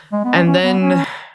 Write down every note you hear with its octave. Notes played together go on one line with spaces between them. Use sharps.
G#3
B3
C#4
C#4
B3
C#4